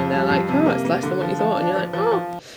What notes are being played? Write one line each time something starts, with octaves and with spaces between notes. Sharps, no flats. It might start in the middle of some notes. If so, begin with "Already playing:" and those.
Already playing: F2 F3
G3
F2
C3
A#3
A#3
D3
F3
F3
D4
F3
F3
F3